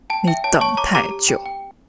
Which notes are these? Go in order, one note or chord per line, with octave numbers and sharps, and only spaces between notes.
G5 A5
E5 G5
C#5 A5
C#5 A5 C#6
C#5 A#5 D6
G4 A#5 D6
G4
G5
G5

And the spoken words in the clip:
你等太久。